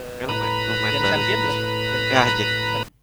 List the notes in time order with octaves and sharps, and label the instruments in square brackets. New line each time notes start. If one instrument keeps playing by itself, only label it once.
[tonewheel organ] A2 B4 A#5 B5